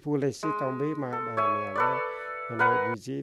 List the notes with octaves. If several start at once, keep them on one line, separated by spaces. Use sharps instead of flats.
G#3
A4
C#5 E5 G#5
A4 B4 D5
A#4 B4 F#5 G#5